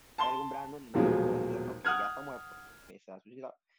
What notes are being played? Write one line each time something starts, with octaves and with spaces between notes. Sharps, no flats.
A5 C6 G7
D#1 D#2 B2 F3 F#3 G#3
F#5 D#6 F6 F#6 G#6